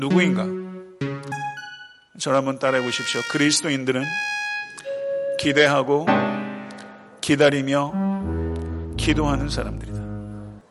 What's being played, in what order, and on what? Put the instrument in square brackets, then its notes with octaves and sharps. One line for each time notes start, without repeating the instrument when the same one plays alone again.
[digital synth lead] F#3
C#3
G#5
F#6
[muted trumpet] A#4
G#5
[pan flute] C#5
[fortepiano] G#2 C3 D4 C#5 G5 A5
[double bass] G3
E2
A1
G#2